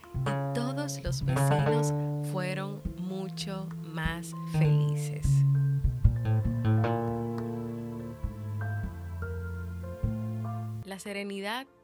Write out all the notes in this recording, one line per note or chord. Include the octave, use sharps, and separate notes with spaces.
C3
C#3
C3
C#3
C3
C#3
D3
C#3
D3
E3
E3
D#3
D3
C#3
B2
A#2
A2
A#2
A2
A#2
G#2
F2
A2